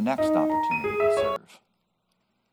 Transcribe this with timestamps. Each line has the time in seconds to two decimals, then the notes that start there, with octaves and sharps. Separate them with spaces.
0.18 D#4
0.50 A#5
0.71 D#7
0.84 G#4
1.00 E5
1.17 C#5